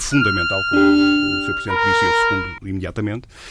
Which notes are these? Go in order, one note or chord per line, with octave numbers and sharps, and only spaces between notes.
F6
D4 G4
A#4 B5